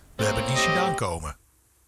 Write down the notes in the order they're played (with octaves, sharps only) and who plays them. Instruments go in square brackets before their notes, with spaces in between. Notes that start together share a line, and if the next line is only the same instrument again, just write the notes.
[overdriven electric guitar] A3 C#5 [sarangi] A#3 [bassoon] C4
[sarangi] G4 [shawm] D#5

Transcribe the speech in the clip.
We hebben het niet zien aankomen.